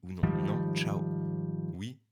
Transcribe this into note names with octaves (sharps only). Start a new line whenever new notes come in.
G#2 D#3 F3 G3